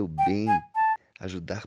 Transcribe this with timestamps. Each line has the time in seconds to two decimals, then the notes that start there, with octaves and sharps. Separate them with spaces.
0.18 G5
0.47 G#5
0.75 A5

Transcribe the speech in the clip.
o bem, ajudar